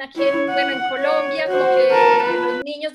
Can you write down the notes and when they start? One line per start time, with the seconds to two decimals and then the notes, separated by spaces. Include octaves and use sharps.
0.16 E4 C#5
0.49 F#5
1.00 C#5
1.49 F#4 C5
1.91 A#4 A5
2.24 F4 B4